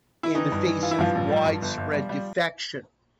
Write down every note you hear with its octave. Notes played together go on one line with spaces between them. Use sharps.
E4
D#3 E3 D#4
G2
E3
E3 F4
E4
G2 F3 F4
A1
G3
G2
G1
G1
G3
G3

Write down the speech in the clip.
in the face of widespread defection.